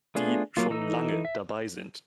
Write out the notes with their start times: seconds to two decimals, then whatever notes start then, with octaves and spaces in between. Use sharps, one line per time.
0.15 A3 B3 D4 F4 G#4
0.57 F#3 A#3 F4
0.70 E3 D#4 A4 A#5 E6
1.25 E5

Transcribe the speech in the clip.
die schon lange dabei sind.